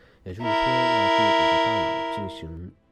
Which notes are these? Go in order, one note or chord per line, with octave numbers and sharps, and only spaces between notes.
E4 A#4